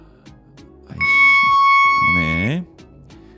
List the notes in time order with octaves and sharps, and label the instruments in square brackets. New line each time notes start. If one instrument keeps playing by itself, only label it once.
[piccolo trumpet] C#6 [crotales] C#7